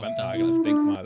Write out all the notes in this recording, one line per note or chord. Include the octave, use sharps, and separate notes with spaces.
E5
E4
D4